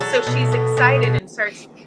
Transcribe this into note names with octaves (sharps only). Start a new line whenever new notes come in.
F#3 A4
B2
B2
B2
B2